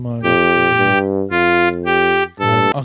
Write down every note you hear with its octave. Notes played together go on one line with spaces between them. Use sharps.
F2 G4
G2
F2 F4
G4
G2 A4